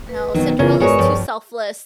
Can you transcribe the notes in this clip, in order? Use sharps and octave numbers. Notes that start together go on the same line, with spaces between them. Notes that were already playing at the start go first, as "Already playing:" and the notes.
B4
B2 D#3 F#3
C#3 E3 F4 A#4 C#5
G#2 B3 F#4 G#4 A#4 C#5 D5 C#6
G2 F3